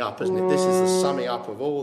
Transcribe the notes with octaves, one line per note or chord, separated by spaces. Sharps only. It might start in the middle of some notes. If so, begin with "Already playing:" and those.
F#3